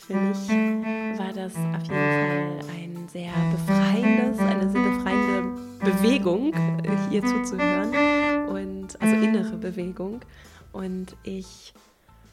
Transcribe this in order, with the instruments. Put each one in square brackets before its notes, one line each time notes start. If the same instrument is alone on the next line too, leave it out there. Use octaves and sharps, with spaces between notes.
[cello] G3
A3
A3
E3
D3
E3
G3
A3
G3
B3
B3
G3
E3
G3
B3
D4
D4
A3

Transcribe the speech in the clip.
Für mich war das auf jeden Fall ein sehr befreiendes, eine sehr befreiende Bewegung, äh, hier zuzuhören und also innere Bewegung. Und ich